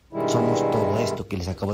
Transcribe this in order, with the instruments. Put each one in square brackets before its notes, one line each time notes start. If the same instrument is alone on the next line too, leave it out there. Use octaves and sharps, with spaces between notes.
[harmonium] G2 B2 D#3 G3 G#3 E4